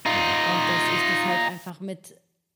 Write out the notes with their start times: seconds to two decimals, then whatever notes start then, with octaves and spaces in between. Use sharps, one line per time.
0.06 D#4 F4